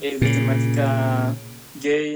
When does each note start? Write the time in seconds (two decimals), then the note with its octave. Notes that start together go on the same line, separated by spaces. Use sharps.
0.22 A#2 C#3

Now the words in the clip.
eh, de temática gay